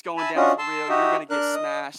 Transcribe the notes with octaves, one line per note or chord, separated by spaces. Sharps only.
E5 G#5 A5 B5
C#4 D4 F4 F#4 D#5
A5 C6 E6
D#4 F#4 G4 D#5 E5
D4 A#4 F#6
D#5